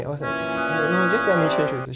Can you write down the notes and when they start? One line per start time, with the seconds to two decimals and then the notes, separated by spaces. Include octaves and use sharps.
0.19 A#2 E3 C#4
0.56 D#6 F#6
1.31 C3 C5 D5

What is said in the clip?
I was like, no, no, just let me change places.